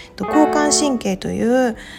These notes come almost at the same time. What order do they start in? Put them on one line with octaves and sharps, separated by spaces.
G#4 A3 F#4